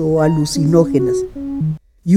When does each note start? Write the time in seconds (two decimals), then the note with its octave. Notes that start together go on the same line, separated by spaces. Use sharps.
0.17 A#5
0.55 C#4
0.99 F#4
1.35 C#4
1.61 D#3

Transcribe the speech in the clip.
o alucinógenas. Y